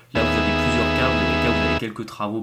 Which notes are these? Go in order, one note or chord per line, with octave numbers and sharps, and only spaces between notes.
D#2 B3 G#4 E5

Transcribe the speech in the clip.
Là, vous avez plusieurs cas. Vous avez le cas où vous avez quelques travaux.